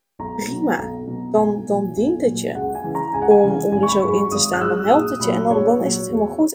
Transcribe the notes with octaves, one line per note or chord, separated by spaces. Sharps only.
B1 A#5
B2 F#3
B1
B2 F#3
B1 G#5
A#2 F#3
B1
A#2 F#3
C#2 F#5
G#5
C#3 E3
A#5
C#2 G#5
F#5
G#5
C#3 E3
G#1 G#5
C#6
B5
G#2 F#3 C#6
C#6
G#1 D#6
F#6
G#2 F#3 E6
A#1 D#6
A#2 F#3 B5
A#1 C#5
A#2 F#3
E2